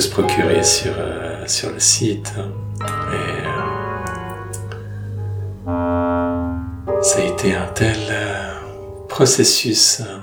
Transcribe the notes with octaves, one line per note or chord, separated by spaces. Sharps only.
F#4 C5 F#5 G#5
D#4 G#4 B4 C#5 D5 F6
D3 G#3 B3 A#4 D#5 C6 E6
A3 G4 C6
G3 A3 F#4 G#4 B4 C#5 F6
F3 F#5
F2
G3 G#3 G#4 A#4